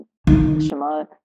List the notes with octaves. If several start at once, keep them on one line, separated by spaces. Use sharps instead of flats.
D#3